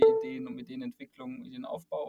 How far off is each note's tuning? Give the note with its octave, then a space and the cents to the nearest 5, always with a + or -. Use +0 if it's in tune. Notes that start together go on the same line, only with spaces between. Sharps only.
A4 +20